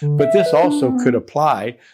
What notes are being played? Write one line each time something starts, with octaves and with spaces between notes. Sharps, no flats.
D3
E5
B4
D4
C4
B3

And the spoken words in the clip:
But this also could apply